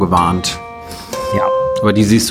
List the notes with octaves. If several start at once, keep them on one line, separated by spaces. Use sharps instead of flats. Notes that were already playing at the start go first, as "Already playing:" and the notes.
A#3
C5